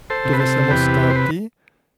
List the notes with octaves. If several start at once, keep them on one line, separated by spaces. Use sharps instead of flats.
A4 C5
C3
B4
A4 C5
E2 G4 B4
C5
B4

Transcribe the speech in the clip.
dove siamo stati